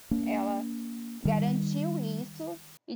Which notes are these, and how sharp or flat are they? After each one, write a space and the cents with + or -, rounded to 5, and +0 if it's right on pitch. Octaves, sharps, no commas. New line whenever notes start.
A#3 +0 D4 -40
D#3 +0 G3 +20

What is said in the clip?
Ela garantiu isso e